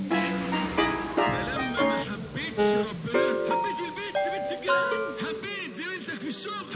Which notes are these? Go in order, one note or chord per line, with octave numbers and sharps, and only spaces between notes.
E4 F4 E5 G#5
D#4 A#5
D#4 E4 G#4 D#5 B5 D6
D#4 F4 G#4 D5 E5 A#5
D#5 G5
C#4 D#4 C#5 C6
G#3
F4 G4 A4 C5 D5
A#5
D5 G5
C#5 C6 F6
A4